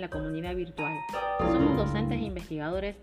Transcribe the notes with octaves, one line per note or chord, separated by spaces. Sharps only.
C#5
A5 A#5
B4 D5 G5 D#6
A#1 C#4 E4 F4 A4 F5
C#2 G2 A3 A#4 B4 C6